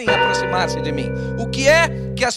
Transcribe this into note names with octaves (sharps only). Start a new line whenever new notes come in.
C2 B4 D5 A#5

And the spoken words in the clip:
em aproximar-se de mim. O que é que as